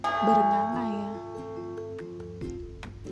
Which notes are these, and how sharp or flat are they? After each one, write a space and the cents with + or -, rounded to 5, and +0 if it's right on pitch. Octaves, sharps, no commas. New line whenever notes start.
A3 +25 G#4 -30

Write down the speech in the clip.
bernganga ya